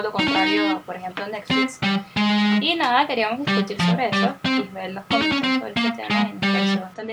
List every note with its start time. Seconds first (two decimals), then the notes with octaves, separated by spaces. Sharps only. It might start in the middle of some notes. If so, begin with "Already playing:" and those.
0.19 D#4
0.28 C#4
0.36 D#4
1.51 C4
1.84 G3
2.17 G#3
3.48 G3
3.80 F3
4.13 G3
4.46 C4
5.11 C#4
5.22 D#4
5.32 C#4
5.44 C4
5.77 A#3
6.11 G#3
6.43 G3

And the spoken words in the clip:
lo contrario a, por ejemplo, Netflix. Y nada, queríamos discutir sobre eso. Isabel nos comentó sobre este tema y nos pareció bastante